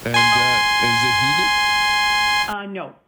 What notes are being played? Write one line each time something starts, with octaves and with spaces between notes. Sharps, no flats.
G#5 C6